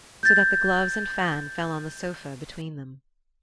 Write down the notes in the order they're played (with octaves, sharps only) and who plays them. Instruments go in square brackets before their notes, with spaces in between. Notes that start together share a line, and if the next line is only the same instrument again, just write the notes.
[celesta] G6 A6